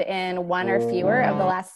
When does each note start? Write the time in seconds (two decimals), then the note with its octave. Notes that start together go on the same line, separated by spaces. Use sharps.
0.61 A#2
0.99 G#2 D3